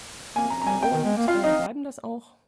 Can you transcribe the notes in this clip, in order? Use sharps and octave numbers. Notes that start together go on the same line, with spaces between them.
A#3 G#5
A#5
A#5
G3 G#5
G5
D#3
G#3
A#3
F4 F5
D#4 D#5